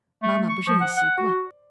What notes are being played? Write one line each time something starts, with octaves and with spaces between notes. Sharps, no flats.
A3
C#6
F3
F#5
F#5
F#4